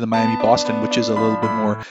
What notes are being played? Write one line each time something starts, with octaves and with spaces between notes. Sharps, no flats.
B3 A5
D4
B3
D4
F3 B5
A2 B5